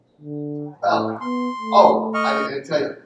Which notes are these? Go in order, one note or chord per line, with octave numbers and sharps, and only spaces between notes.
D3
A2
B3 C6
A3
D#5 C#6 F6